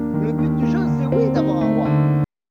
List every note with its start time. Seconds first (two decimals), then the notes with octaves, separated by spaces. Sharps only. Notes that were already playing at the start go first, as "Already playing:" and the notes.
Already playing: D#2 A#3 D4
0.14 D#3
0.38 D#2
0.62 A#3
0.87 D3
1.12 C4
1.36 D#4
1.61 A3
1.85 D3